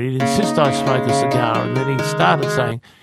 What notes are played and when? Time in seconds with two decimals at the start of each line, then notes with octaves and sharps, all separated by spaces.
0.20 C#3 A#3
0.43 D#4
0.65 C#3
0.87 G#3
1.09 C#3
1.31 D#4
1.54 F#3 G#3
1.76 C#3 A#4
1.99 D#3 G#3
2.20 D#3 F#4
2.43 G#3